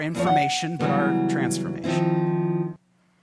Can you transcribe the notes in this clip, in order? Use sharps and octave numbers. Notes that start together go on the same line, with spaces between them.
E2 F3 C#5
F#5
C#3 E3 F#3 G3 B3
D#3 F3 C4 E4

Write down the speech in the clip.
information, but our transformation.